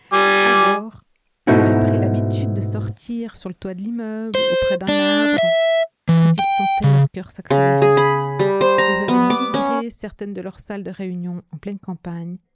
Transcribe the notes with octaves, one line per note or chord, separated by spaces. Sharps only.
G3 G#5 D6
G#2 B2 A3 D#4 E4 F#4
C5
D4
E5
E3
G5
C#3
C#3
G#4
B5
G3
C5
A#5
B3
D6
C#4